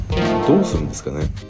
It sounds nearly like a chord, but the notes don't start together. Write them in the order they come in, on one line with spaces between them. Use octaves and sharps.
D#3 F3 A3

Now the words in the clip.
どうするんですかね。